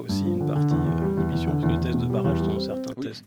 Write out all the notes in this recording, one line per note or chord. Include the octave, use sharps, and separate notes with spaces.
G2
F3
D3
D3
E2
E2
G3
E2
E2
D3
E2
E2
B2
G3
E2
G3
C4
C4